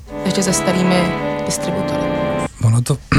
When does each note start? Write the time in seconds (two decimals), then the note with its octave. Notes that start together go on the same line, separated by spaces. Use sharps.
0.11 D2 D3 G#3 B3 D4
0.48 E4
0.85 E4
1.22 D4
1.59 E2 D3 F3 G#3 C4 D4